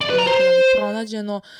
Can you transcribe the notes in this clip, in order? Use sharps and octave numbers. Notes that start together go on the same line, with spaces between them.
D5
B4
A#5
C5